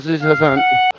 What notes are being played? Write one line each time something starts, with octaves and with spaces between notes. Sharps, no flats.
F5
F#5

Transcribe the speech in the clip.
寿司屋さん